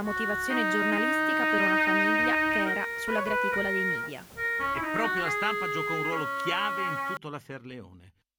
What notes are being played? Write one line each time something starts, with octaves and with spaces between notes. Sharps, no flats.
F#4
D#4
D#4
A#4
B4
C#5
B4
A#4
A#4
C#4
E4
D#4
F#4
F#4
G#4
C#4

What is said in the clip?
motivazione giornalistica per una famiglia che era sulla graticola dei media? E proprio la stampa giocò un ruolo chiave in tutto l'affair Leone.